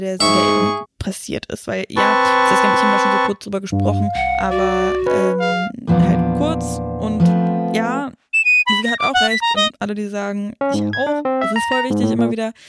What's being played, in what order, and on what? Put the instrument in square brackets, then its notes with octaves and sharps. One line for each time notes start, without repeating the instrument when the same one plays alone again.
[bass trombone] G#2 [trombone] G#4 [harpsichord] E5 [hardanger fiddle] C#6
[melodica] C4 B4 A5 C#6
[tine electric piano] G2 [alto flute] F5
[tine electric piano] C2 [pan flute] F#5
[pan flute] F#4 [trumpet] D5
[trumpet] C#4 [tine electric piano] B4 [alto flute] D#5
[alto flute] G#4 [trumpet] F5
[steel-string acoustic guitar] E2 A#2 F3 B3 D4
F3 A3 B3 C4
[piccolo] E7
D#7
B5
A#6
D6
F#5
B6
A#5
D#5
[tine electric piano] C#4
G#2
G#6
D4
C4
E5
A#5
A#5
G#2
A2
A#2